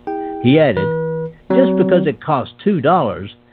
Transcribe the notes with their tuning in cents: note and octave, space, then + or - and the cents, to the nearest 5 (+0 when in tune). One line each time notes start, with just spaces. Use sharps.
E4 -30 G#4 -45 G5 -5
E3 -35 B4 -40
F#3 +30 C4 +0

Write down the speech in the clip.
He added, just because it costs $2